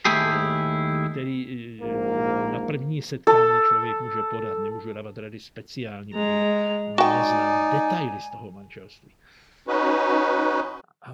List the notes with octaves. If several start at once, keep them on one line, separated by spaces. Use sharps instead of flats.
D#2 A3 E4 G4 G#4
A#1 G#2 A#3
A4
G#3 A#5
D#4 F#4 D5 G5 G#5
C#4 D#4 F#4 B4